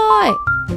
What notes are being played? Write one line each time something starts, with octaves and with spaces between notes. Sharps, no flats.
C6
D6
F6